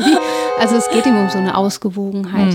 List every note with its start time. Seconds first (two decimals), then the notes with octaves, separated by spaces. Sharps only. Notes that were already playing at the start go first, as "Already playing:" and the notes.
0.14 D#4 B4 C5 F#5
0.49 G#4
1.04 C3 A5